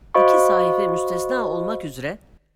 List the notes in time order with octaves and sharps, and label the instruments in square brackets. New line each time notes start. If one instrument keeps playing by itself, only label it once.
[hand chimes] F#4 C5 D#5 F5 B5 C#6